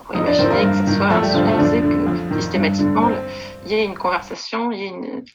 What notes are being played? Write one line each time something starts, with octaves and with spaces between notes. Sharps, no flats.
F2 D#4 D#5
D4 D5
D#3 C4 C5
A#3 A#4
G2
D#3
F2 A3 A4
G3 G4
D3 F3 F4
A3 A4
F2 D3 D4
D3
F2
D#3
G2
D3
C4